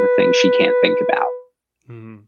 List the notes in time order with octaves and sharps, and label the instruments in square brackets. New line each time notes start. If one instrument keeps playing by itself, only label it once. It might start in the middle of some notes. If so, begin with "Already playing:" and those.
Already playing: [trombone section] B4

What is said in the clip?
the things she can't think about mm-hmm.